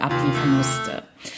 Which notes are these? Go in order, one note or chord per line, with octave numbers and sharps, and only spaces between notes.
D#2 C3 F4
A3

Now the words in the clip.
abliefern musste.